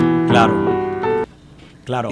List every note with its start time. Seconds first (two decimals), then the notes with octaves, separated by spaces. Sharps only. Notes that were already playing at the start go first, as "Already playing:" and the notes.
Already playing: E3 B3 F#4
0.30 G2
0.67 F#4
1.03 A4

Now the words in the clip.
Claro. Claro.